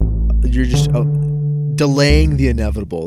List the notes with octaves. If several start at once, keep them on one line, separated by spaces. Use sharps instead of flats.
A1
D3
C#2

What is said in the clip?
You're just. Uh, delaying the inevitable.